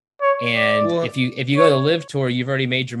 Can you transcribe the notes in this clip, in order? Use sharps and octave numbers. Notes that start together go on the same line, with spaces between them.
C#5
D5
C#5